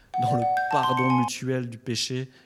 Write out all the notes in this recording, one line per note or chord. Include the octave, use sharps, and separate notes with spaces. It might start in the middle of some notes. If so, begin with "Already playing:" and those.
F#5
D5
F#5
G6
A5
C6
C#7
G#5